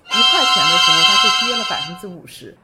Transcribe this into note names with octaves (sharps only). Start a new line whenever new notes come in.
F#5 C6 E6 F6 G6